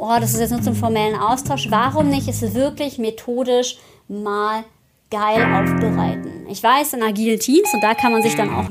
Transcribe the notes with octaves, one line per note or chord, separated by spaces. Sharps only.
B2
D2
G#2
D#3
F#3
C#4
C#3
G3
G#2
E3
G#1
D2
F2 C3 D#4 D5 G5
G#5
G#5
D3
F#2